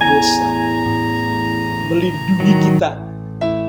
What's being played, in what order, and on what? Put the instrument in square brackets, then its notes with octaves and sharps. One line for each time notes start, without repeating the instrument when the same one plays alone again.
[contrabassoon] E2 [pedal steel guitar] G#5 [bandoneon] A#5
[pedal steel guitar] D#3 F#3